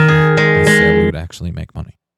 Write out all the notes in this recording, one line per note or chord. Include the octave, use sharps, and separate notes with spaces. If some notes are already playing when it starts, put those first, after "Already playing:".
Already playing: D#3
G#4
G#3
G#3